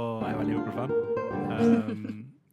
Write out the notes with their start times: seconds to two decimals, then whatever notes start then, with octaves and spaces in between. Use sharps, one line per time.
0.20 D2 D3 G3 C4
0.39 D4
0.57 F4
0.75 G4
0.89 A#4
1.03 A#4
1.17 C5
1.30 F2 D3 G3 G4
1.44 G3
1.58 A#3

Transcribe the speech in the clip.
er jeg veldig Liverpool-fan. Um,